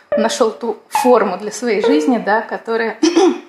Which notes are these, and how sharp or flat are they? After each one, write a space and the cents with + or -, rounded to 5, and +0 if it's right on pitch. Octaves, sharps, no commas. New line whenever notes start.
D5 -40
G#5 +10
A#4 -35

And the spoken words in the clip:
нашел ту форму для своей жизни, да, которая,